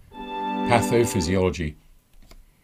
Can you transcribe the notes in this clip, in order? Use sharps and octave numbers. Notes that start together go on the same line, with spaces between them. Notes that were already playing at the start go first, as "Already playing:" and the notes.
G3 B3 D4 A5